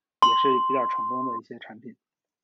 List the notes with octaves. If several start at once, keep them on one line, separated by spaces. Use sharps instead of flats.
C6